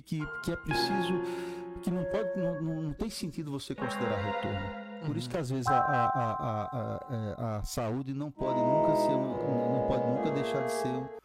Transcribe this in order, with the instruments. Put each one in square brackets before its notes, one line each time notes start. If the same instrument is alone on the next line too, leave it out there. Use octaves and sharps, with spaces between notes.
[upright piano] C6 F6
[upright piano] F3 F#3 C#4 [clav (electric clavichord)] G#5
[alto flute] C#5
[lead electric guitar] G#3 [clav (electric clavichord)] C4 C#5 [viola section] B4 F5 A#5
[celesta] F#5 G5 C6 E6 G6
[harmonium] B2 G#3 D#4 E4
A#2 G#3 B3 C#4
A3 A#3 G#4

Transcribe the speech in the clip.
que, que é preciso que não pode não, não, não tem sentido você considerar retorno. Por uhum. isso que às vezes a, a, a, a, é, saúde não pode nunca ser uma, não pode nunca deixar de ser um,